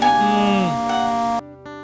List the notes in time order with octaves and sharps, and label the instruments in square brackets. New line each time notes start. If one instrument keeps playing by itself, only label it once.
[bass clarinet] A#3 [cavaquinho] G#5
[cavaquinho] F#5